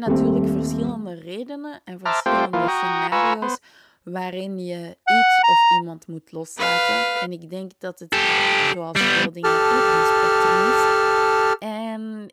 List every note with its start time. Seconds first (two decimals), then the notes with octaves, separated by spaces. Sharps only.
0.06 D#1 G3 A3 C4
2.06 C5 E5 A5 A#5 D6 F6
2.26 A3 C4 F4 G4 C5 G5
2.53 E3 F3 A#3 F4
2.68 F#4 G5 A#5 C#6 D#6
3.12 F4 B4 G#5 A#5 C#6 E6
3.42 B3 C5
5.07 F#5
5.43 A#5
6.58 B4 F5
8.13 G4 A4
8.96 G3 B3
9.44 G4 A4 A5 F6